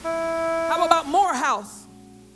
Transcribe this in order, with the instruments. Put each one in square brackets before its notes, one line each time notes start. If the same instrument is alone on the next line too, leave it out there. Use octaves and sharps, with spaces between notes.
[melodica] E4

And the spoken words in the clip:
How about Morehouse?